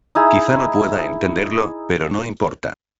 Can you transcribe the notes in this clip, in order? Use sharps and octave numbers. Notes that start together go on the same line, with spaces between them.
D#4 E4 G#4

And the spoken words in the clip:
Quizá no pueda entenderlo, pero no importa.